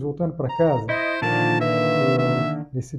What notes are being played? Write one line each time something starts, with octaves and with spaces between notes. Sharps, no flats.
A#5
E4 C5 D#5
A#2 D3 D#3 F3 A#3 A5
B4 E5
E5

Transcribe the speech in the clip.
voltando para casa, é, nesse